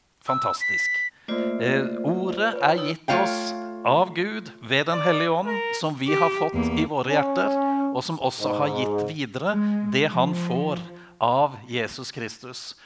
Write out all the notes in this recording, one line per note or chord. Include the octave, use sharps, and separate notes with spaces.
E6
B6
A3 A#3 F4 C5 D5
B4 C#5
D#4 E4
A3 F4 C#5 F5 G5
D5
A#4
G4
E2 A#3
C#4
G#2
G#3
F3